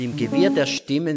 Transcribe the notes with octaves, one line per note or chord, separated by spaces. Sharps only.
D3
A3
C#4